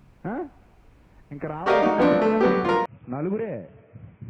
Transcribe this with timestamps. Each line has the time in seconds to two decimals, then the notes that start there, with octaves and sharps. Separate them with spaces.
1.66 F#4 G4 A#4 D5 D#5 F5
1.82 D#4 F#4
1.98 F3 B3 C4 D4
2.22 A3
2.40 F#3 B3 G4
2.65 F4 A#4